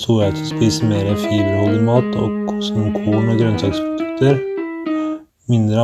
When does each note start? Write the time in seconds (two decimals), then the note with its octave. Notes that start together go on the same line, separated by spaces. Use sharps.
0.22 D#3
0.51 D#3
0.80 D#3
0.95 E3
1.09 G#3
1.24 E4
1.38 E4
1.67 A#3
1.96 G#3
3.12 G3
3.41 E3
3.53 B3
3.62 C#4
3.71 D#4
4.00 E4
4.29 G4
4.57 E4
4.86 D#4